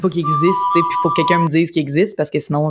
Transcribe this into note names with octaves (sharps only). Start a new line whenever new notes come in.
D6
B5
D6
B5
B5
D6
B5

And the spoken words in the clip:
pas qu'ils existent, puis il faut que quelqu'un me dise qu'ils existent, parce que sinon,